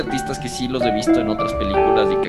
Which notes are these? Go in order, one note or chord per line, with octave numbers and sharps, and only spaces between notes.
F#4 G4
D#5 F#5
E4 F5
D5
G4 A4 G5 G#5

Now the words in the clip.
artistas que sí los he visto en otras películas y que